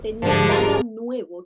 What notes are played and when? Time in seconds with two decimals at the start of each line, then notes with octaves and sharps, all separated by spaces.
0.22 G#2 D3 F3 G3
0.49 F4 A#4 D#5